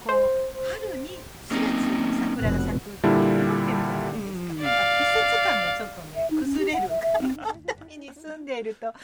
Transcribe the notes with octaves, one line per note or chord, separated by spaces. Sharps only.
C5
F#3 A#3 C4 C#4 D#4
F1 B2 F#6
A#2 D3 G3 D4 E4
D5 F5
E5
D#4
C#4
G4
F#5
E5
E5
C4